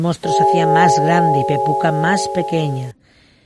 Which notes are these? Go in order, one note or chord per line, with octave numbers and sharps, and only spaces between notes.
G4 A4 C#5 E5 G#5